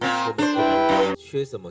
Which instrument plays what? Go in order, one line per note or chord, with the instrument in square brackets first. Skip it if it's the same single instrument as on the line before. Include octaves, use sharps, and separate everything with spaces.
[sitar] A#2 C4
D4 C5
[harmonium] E4 B4 G5
[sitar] F#2